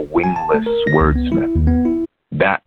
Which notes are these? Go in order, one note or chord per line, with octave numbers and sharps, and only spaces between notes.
G#5
A5
A3
A#4
A#6
C#2
B3
E4
D#2
B3
E4